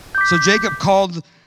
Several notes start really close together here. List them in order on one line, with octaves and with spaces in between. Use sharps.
G6 D6 B6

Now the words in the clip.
So Jacob called